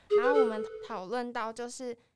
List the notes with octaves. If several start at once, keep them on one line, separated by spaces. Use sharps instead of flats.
G#4
B4
A4